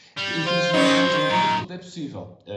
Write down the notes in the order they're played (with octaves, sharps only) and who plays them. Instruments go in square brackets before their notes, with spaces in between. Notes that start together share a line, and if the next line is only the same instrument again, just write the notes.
[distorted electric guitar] G3
[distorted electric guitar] F4 [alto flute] G4 [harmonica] C5
[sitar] D#3 B3 D#4 [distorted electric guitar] F#3 E4 [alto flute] C#4
[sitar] D#3 [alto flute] D4
[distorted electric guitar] F#2 A#2 [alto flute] A#5